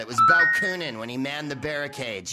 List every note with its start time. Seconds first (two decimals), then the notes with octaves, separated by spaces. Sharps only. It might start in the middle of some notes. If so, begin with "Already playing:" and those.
0.18 E6
0.29 F#6
0.39 A#6